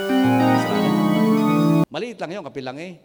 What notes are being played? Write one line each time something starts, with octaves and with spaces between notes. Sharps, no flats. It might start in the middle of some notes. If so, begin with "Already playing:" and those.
Already playing: G3 F#5
C4 G5
A#2 G#5
D#4 A#5
F3 B5
G#3 C#6
D3
D3 C#6
A3 C#6
D4
D#6
E3
D#6
E3